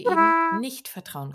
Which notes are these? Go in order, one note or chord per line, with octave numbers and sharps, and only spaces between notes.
B4
F#4
E4